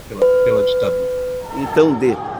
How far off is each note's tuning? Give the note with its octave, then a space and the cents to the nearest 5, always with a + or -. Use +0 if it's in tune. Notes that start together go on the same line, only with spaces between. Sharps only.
B4 +30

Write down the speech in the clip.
pela, pela ditadura. Então, de